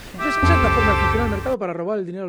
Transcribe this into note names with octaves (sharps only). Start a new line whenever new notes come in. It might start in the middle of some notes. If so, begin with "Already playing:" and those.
G4 E5
F2 C#4 A4 C5
C#2 F#2